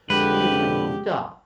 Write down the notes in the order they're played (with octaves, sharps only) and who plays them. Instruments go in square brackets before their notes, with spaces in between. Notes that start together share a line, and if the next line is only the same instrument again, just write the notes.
[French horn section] F2 D3 [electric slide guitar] G#3 [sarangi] G4 [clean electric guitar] B4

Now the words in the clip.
è una divinità.